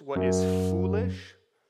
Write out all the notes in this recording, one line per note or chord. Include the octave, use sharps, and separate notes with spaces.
F#2